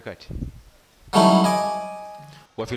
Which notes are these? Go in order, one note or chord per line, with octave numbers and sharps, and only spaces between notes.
F#3 G3 A3 C#4 D#4 E4
D#5 G#5 D6